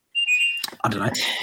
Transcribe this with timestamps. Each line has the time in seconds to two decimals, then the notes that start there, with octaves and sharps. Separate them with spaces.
0.16 F7
0.27 D#7
0.38 F7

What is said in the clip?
I don't know.